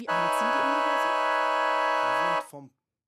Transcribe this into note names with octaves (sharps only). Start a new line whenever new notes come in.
D#4 B4 C#5 E5 G#5 F#6